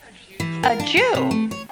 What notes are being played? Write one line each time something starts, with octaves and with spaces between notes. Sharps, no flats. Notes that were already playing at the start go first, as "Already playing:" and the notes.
E3
A#4
D4
G#4
C3
A3
C#5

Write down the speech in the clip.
A Jew. A Jew.